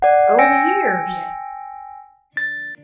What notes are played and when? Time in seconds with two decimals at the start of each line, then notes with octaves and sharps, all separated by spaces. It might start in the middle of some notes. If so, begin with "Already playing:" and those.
0.02 D5 F#5
0.39 G5 G#5 E6 A#6 C#7 D7
2.37 A6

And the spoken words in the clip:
over the years. Yes.